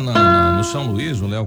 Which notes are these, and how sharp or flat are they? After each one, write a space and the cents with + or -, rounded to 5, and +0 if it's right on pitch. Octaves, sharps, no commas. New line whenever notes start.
F4 -35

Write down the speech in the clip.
na- na- no São Luís, o Léo